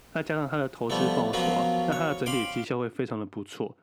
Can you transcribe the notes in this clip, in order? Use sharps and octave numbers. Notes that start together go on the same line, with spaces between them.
F3 G3 A3 B3
F3 F#3 A#3 B3 C#4 F4
C#5
F5 G5 B5 C6 D6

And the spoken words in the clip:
再加上他的投资报酬啊，那他的整体绩效会非常的不错。